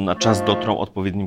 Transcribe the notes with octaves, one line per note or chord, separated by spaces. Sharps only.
D#3 F3 A3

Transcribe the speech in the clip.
na czas dotrą odpowiednim